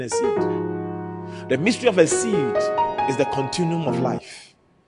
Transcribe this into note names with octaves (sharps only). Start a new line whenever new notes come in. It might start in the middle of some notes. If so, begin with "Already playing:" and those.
A#4
G#4
G#2 F3 G#3 F#4
F#4
G#4
D#5
A#5
G#5
C3 F3 A#3